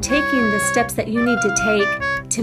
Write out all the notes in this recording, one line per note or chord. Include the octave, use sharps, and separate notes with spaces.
C#5
D5
F5
F5
F5
F5
D5
C#5